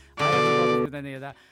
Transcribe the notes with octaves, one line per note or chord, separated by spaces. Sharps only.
D3 D5
B2
D3